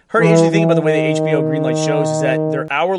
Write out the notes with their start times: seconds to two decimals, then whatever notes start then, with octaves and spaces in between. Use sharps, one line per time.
0.20 E3
0.50 E3
0.80 D#3